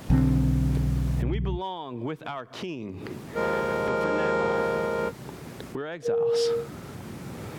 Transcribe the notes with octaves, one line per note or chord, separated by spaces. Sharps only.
B1 D3 G3 C4
D#2 F3 G#3 A#4
A#4